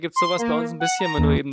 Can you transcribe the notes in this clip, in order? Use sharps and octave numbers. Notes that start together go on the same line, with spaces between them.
C6
A#3
F#5
A#5
D#2